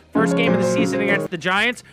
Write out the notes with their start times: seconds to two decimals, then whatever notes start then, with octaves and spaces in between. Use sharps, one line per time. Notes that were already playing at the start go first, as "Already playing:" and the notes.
0.15 C#3 F3 G#3
0.31 C#5
0.46 A#2 F#3 C5
0.62 C5
0.78 C#3 F#3
0.93 C5
1.09 D#3 G#3 C#5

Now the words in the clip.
First game of the season against the Giants.